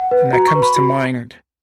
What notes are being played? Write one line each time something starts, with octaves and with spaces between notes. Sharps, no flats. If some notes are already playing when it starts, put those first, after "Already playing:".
Already playing: F#5
B4
F#4 A#5
C#6
B4
B5
F#4 B5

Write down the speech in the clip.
and that comes to mind